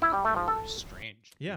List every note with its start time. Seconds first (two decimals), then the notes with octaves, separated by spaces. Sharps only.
0.02 E4
0.13 G3
0.25 A3
0.36 F3
0.48 A4